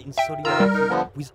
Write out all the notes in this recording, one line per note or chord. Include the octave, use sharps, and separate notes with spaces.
E5 G5
D#3 F4 A#4 A#5 E6
G3
D#4
D3 F3 B3